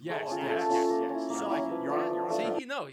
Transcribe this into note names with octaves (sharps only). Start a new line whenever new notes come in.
A3 G#4
C#4 F4
A3 A4
C#4 F4
A#3 A#4
C#4
E4
A#3
C#4 E4
F3 B4
A3 D4 F4
F3
A3 D4 F4